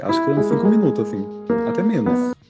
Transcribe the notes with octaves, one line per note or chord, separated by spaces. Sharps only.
E4
G#3
A#3
G#3
A#3
B3